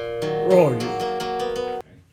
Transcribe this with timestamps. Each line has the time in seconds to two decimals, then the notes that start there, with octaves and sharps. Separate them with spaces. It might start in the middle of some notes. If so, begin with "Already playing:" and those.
Already playing: A#2
0.22 D#3 F#3
0.50 F3 G#3
0.80 F#3 A#3
1.00 F#3 A#3
1.20 F#3 A#3
1.39 B3
1.56 B3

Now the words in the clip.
Royer.